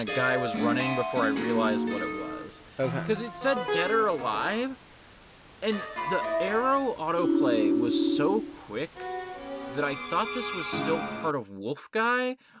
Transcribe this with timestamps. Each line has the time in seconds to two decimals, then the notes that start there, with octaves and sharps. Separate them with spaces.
0.08 G#4 D5 F5
0.54 A3 B3 D4 C#5
0.79 E5 F#5 G#5 A5 C6
1.16 B3 C#4
1.36 A#3 D#4 F#4 G#4
1.87 D#4 A4
2.83 E3
3.15 F4
3.41 B3
3.56 B4
3.68 G#4
3.84 C#4
3.99 A3
4.18 C3
4.33 A2
5.70 A4 D5 D#5
5.96 F4 B5 D6
6.21 E4 D5 D#5
6.45 D#4 F#4 D5
7.14 C#4 D4 E4 F#4 C#5
8.96 F#4 G4 B4
9.34 B3 C#4 G4
9.81 G#4 C6 D6 D#6 F6 E7
10.73 C#2 A2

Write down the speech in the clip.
a guy was running before I realized what it was. Okay. Because it said dead or alive, and the arrow autoplay was so quick that I thought this was still part of Wolf Guy.